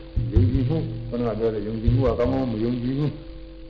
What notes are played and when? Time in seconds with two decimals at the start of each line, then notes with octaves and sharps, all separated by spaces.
0.16 A#2
0.36 G2
0.54 A#2
1.87 A#2
2.06 E2
2.25 G2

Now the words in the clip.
ယုံကြည်မှုခဏပြောတဲ့ယုံကြည်မှုကကောင်းကောင်းမယုံကြည်ဘူး